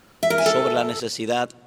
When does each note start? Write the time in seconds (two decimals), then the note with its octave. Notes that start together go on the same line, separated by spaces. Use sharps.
0.23 E5
0.30 A#4
0.38 G#5
0.46 A4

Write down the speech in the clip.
sobre la necesidad